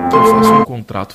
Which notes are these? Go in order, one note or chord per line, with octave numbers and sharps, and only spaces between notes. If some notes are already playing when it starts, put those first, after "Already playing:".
Already playing: F2
A3 C6
A2
C6